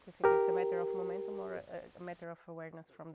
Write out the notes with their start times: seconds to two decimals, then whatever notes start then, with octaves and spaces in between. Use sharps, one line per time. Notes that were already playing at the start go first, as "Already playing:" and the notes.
0.24 G4 A#4